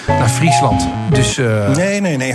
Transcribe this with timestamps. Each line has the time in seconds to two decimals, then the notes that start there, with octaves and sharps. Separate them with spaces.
0.08 F#2 D3 B3 C#5 E5 A5
0.24 B2 C#4
0.47 F5 G#5
0.70 C2 F2 C4
0.94 A2
1.12 A#1 G#2 G#4 D#5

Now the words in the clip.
naar Friesland. Dus eh, Nee, nee, nee.